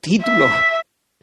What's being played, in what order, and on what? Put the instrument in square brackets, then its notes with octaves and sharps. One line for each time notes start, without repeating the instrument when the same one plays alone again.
[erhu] E5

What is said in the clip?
títulos.